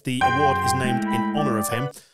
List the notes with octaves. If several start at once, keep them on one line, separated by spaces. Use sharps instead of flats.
F#2 F#4 G#4 G5 C6
G#3 A3 E4
B5
D5
B4 F#5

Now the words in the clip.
The award is named in honour of him,